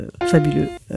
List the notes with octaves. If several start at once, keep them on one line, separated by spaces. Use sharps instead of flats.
F4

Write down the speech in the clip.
fabuleux,